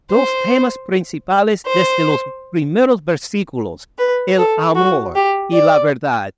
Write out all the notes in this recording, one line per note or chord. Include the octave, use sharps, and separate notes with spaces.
C5
C5
B4
A4
F#4
G4
D5